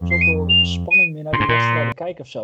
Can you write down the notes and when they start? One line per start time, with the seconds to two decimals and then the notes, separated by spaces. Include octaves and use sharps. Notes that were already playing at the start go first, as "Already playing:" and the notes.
Already playing: F2
0.11 C7
0.21 D#7
0.49 F7
0.91 D#7
1.33 A#2 C6
1.40 G#2
1.49 A#2